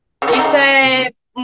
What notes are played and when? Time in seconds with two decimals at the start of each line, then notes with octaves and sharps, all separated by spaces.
0.22 C#3
0.28 D#3
0.33 D3
0.39 D#4
0.44 C#3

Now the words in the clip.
isso é uhum.